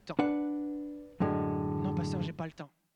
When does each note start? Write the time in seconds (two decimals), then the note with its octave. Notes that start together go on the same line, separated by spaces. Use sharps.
0.19 D4 B4 F#5
1.20 F#2 A2 D3 G#3